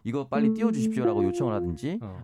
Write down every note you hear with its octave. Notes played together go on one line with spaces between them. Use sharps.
A3
F4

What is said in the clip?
이거 빨리 띄워주십시오라고 요청을 하든지 어.